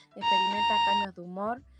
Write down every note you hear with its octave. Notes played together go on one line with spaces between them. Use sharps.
A#5
A#5